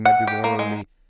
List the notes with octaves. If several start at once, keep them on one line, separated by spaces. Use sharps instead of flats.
F#5
G4
A#3
G#3